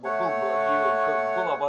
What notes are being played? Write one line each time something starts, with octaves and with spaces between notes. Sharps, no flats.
A3 C#5 F#5